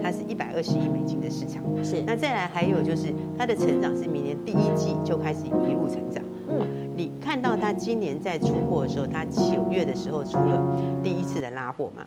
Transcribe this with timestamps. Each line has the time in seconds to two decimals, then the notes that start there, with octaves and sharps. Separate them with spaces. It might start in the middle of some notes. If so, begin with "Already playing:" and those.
Already playing: A#1 A#2 G#3 D#4
0.68 C2 C3 D#3 F#3 A#3
1.64 G#1 G#2 D#3
2.61 G#1 F#2 D#3
3.57 A#2 F3 C4
4.54 F#1 F#2 D#3 G#3 D#4
5.51 A#2 F#3 C4 D#4
6.47 C#2 C#3 G#3
7.44 C2 A#2 F#3
8.41 F1 D#2 C#3 F#3 A#3
9.37 C2 A#2 F#3
10.34 F2 C#3 F#3 C#4 F4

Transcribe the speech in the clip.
它是一百二十亿美金的市场。是，那再来还有就是它的成长是明年第一季就开始一路成长。嗯，你看到它今年在出货的时候，它九月的时候出了第一次的拉货嘛？